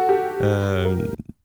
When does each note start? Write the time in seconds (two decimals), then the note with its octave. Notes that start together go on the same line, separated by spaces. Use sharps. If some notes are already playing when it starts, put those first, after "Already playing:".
Already playing: F#4 A4
0.09 G4
0.85 A#4